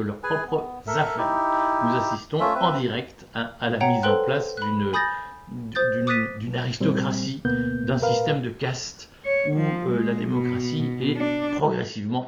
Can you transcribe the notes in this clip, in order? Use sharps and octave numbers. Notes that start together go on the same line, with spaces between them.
G#4 B4 G#5
B3
A4 A#4 E5
D#4 E4 G4
A3 C#4 F4 E5
C4 B4 E5
C#5 F#5 G5 A#5
A4 B4 C5 G5 C6 F#6
B5 F#6
G#5 B5 D#6 G6 A6 A#6
C5 D#6 G6 A6
D6 D#6 F#6 A6 B6 D#7
A#2 G3 C4
D2 B2 A#3 B3 G6
A#2 A#4 B4 F5
C#5
F3
G#3
B2
B2
D4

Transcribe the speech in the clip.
leurs propres affaires. Nous assistons en direct à, la mise en place d'une d'une aristocratie, d'un système de caste où euh, la démocratie est progressivement